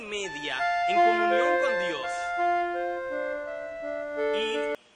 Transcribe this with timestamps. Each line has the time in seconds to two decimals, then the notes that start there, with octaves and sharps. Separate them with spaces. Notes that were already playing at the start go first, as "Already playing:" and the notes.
0.24 A5
0.60 F5
0.96 F4
1.31 C5
1.67 A5
2.03 F5
2.38 F4
2.74 C5
3.11 D4
3.46 E5
3.83 D4
4.17 A4
4.54 D4